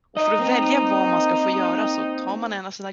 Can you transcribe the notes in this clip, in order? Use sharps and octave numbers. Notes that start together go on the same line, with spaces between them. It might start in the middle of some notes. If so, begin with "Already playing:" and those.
D#4 D#5
A#3 C4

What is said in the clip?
Och för att välja vad man ska få göra så tar man en av sina